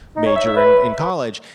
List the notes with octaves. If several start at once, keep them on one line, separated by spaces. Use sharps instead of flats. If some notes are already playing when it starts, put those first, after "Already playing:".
D#4
C#5
E5
E5
B4